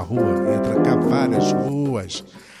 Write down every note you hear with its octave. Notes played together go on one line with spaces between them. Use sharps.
G3 C4 F4
G3 C4 E4
E3 G#3 B3 D4 F4
C3 F3 A#3 D4
D3 G3 C4 D#4 F#4